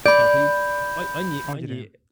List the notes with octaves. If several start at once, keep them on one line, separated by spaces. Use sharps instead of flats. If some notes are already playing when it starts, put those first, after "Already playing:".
D5 B5 G6